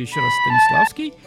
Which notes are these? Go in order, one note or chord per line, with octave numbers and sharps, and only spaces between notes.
B5
A5